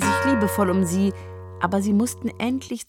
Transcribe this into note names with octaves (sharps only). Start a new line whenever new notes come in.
F#2 A#4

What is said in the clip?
sich liebevoll um sie, aber sie mussten endlich